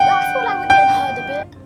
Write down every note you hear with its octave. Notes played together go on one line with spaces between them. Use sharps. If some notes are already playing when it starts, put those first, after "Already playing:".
Already playing: F#5 G5
G5